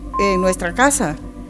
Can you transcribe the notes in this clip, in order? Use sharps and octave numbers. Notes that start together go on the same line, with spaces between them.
C6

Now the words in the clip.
en nuestra casa,